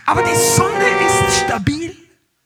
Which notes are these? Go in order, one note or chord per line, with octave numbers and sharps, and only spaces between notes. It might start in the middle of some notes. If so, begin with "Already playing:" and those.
G#1 F4 A#4
A#1 F#3 B3 G4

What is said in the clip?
Aber die Sonne ist stabil.